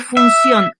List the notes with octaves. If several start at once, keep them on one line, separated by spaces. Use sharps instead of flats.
E5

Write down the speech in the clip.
función